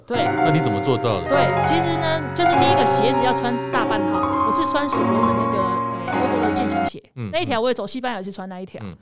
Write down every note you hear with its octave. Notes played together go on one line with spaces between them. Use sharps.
C3 D#3 F#3 F5
F#5
F5
D#5
F#2 C#3 F#3 F5
G#5
F#5
F5
F#5
C3 F#3 C#4 G#5
A#5
G#2 F#3 C#4
D#6
C#6
C6
A#2 F#3 A#3 C#4 C#6
C6
C#6
C6
F#5
F#2 D#3 G#3 C#4 G#5
F#5
F5